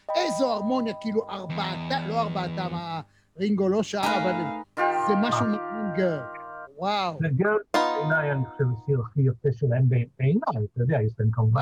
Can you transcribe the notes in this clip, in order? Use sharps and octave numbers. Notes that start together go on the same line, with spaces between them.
D#5 G5 B5
E2
A3 D#4 A#4 B4 F5 G#5
D#3 F4 G4
B3 D#4 F4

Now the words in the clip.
איזו הרמוניה, כאילו ארבעתה, לא ארבעתם, רינגו לא שר, אבל זה משהו מדהים גרל. וואו. זה גרל, בעיניי, אני חושב, השיר הכי יפה שלהם בעיניי, אתה יודע, יש להם כמובן.